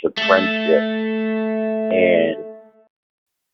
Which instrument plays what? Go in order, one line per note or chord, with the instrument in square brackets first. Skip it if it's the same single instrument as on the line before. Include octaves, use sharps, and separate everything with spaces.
[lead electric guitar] A3 A4